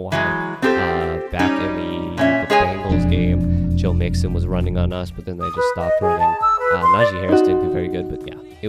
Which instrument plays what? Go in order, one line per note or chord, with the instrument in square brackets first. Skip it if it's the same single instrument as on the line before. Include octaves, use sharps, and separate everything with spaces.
[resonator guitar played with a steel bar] E3 F#3 G#3
C4 F4 G4 A4 C5
G3 C#4 D#4
A#2 C#4 E5
G#3 G#4 C#5 G#5
[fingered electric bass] E1 F2 E3 D4
[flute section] D#6
B4
D#5
G#4
A5
E6
B4
C6
D5
[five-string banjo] D#4 F#4